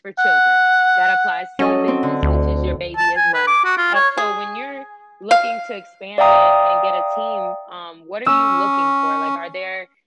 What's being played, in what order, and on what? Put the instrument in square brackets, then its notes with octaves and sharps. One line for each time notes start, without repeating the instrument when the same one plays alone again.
[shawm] F#5
[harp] F#3 A4 D#5 [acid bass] C#4
[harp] C4
D3
[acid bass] D2
[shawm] A5
G#5
B4
D6
F#4
F4
C#5
[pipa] G#4
F5
[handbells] D5 E5 F5 G5 A#5 D#6
[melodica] C#4 [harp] E6